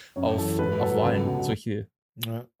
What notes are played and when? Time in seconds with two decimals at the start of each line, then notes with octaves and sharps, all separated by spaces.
0.16 F#2 C#5
0.38 E3 A4
0.59 G#2 B4
0.80 F#3 A4
1.02 C#2
1.23 B2 F#3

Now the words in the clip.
auf, auf Wahlen, solche, Ja.